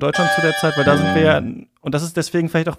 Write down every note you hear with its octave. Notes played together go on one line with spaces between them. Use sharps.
D5 G5 G#6
F#2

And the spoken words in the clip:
Deutschland zu der Zeit, weil da sind wir ja, und das ist deswegen vielleicht auch